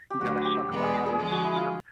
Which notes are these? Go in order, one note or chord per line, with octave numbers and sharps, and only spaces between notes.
G4
D2 D3 F#3 F#4
G4
E2 B2 G#3 B3 D4
G#4
G#4
G#4
D3 F3 G#3 G#4
F#4
E4
F4